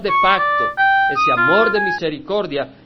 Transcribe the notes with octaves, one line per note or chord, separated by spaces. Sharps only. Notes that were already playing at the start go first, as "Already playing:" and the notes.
C#6
D5
G5
D#6
F4
G#5